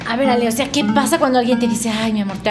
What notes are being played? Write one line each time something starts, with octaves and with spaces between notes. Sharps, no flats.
A3
G#3
A3
A#3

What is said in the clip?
A ver, Ale, o sea, ¿qué pasa cuando alguien te dice, ay, mi amor, te